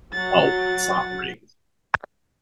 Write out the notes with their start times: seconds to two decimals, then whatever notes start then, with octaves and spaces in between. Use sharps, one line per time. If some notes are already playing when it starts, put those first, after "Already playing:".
0.13 F#3 F#5 A6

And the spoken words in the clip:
Oh, it's not rigged.